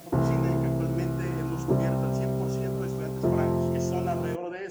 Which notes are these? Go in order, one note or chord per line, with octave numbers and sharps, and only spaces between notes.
C2 C3 E3 A3
C2 C3 G3
F2 C3 F3 A3